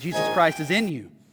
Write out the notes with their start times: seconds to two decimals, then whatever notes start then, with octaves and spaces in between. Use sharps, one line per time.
0.12 A#1 G#2 D#3 G#3 D#4 G#5
0.42 G5